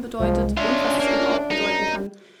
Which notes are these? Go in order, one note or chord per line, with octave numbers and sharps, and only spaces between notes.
C2 F3 G#3
G#3 C#4 D4 F4 E5
A#3
F#2 D#4